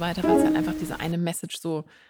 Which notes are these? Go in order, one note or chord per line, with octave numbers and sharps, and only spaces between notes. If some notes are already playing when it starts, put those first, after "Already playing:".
E4
G#4
C#4
D#4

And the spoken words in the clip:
weiter, weil es halt einfach diese eine Message so